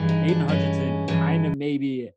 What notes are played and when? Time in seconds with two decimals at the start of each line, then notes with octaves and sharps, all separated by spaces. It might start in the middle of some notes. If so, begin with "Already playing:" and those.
Already playing: G2 E3 G#3
0.09 D#4
0.28 D4
0.48 G2 E3 G#3 C#4
1.08 G2 E3 G#3